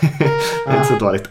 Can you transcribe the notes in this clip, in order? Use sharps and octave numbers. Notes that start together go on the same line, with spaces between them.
A#4
G#4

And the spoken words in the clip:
det är inte så dåligt.